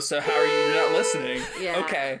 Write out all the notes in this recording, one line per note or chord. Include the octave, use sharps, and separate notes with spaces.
A4 B4
B4